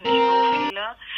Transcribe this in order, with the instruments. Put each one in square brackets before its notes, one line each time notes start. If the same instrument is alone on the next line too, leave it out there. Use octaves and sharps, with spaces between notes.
[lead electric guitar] C4 [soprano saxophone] A#4
[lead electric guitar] D4